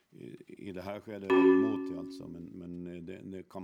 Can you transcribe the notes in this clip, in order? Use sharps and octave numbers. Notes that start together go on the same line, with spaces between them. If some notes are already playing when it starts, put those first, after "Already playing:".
C#4 F#4 B5